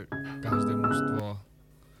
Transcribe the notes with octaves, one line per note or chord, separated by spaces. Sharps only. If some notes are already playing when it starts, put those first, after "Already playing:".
C#3 G#6
D#6
G#3 B3 E6
E6
C#3 F#6